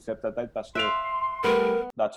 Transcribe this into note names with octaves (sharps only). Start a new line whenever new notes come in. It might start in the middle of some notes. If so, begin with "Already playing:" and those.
E5 F5 C6 F#6 D7 F7
G3 A3 B3 A#4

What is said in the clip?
fait peut-être parce que that's